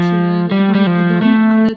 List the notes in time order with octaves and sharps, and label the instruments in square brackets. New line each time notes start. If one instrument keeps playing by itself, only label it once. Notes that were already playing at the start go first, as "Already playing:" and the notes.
Already playing: [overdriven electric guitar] F3
G3
G3
F3
A3